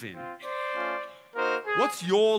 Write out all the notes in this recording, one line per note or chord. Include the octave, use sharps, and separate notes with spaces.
C4 F4
C5 D5
A3 C#4 F4
A#3 D#4 F#4 A#4 C5
G#4